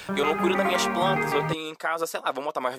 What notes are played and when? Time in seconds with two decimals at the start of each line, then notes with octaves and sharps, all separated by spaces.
0.09 G3
0.23 G3 G#4
0.39 G3 G#4
0.55 C#4 G4
0.65 A#3 F4
0.76 G4
0.85 A#3
1.01 D#3 G4
1.16 D#3 G#4
1.31 D#3 G4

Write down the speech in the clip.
Eu não cuido das minhas plantas, eu tenho em casa, sei lá, vamos botar mais